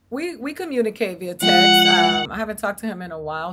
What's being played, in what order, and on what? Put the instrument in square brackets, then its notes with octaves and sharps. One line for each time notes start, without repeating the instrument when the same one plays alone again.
[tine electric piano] F3 G#3 F4 [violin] F#5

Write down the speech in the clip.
We we communicate via text. Um, I haven't talked to him in a while.